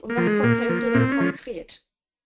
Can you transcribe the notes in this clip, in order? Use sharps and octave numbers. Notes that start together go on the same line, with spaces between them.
A#3
F3
G#3
A#2 A#3
F3
A#2 C4
C#4
F3